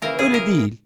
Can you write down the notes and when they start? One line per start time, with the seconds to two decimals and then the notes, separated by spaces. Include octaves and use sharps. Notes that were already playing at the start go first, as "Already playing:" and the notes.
0.02 C#3 E3 A#3 A#4
0.19 G#4
0.34 A#4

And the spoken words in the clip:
Öyle değil.